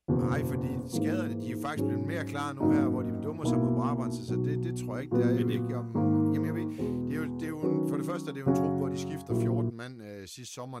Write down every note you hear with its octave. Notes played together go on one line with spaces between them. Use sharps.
F#1 E2 B2
G#2 E3 A#3
G#2 F#3 C#4 G#4
G#1 F#2 D#3 A#3 D#4
B1 B2 A#3 E4
B1 B2 F#3
A#2 F#3 B3 F#4
G#2 D#3 A#3
E2 B2 G#3
D#3 F#3 C#4 F#4 B4
F#2 C#3 F#3 C#4 F#4
A#1 A#2 F#3 A#3 E4